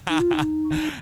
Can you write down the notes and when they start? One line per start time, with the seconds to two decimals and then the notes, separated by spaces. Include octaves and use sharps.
0.09 D#4
0.20 F4
0.34 D#4